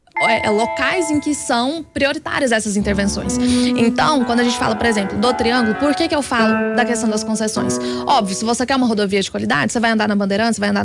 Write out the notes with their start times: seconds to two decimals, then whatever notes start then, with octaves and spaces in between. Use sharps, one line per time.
0.17 E4 A5 C7
2.80 D2
3.22 B3
4.19 A2
4.45 B3
4.61 E2
4.76 D#2
4.94 C#2
5.22 D#2
5.54 C#3
5.74 F#3
6.39 A3
7.56 B2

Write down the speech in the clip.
é, é, locais em que são prioritárias essas intervenções. Então, quando a gente fala, por exemplo, do triângulo, por que, que eu falo da questão das concessões? Óbvio, se você quer uma rodovia de qualidade, você vai andar na Bandeirantes, vai andar